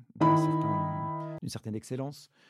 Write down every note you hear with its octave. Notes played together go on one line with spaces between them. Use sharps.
D#3 D#4 E4 B5